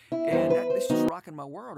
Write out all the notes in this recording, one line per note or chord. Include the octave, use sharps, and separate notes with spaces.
E4
F#2 E3 G3 B3 E4 C5
B4
C5
D#3 F#3 B3 D#4